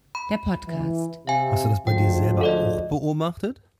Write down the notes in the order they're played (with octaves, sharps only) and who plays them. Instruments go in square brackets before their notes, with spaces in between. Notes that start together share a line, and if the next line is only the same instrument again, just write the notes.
[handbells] B5
[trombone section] E3
[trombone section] C3 [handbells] F5 G#5
[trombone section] D2 G#2 F3 [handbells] G5
[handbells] A4 D5 D#5